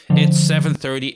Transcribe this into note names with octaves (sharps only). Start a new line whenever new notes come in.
D3 F3